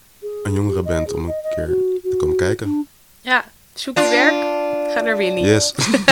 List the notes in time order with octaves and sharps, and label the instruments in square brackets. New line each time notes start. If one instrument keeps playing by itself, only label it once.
[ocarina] G#4
G4
D#5
G#4
D#5
D#5
F#4
F#4
D4
[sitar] D4 F4